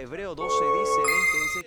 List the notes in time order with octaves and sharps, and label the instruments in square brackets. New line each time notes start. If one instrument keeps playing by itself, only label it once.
[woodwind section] D2 C#6
[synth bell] D#6 C7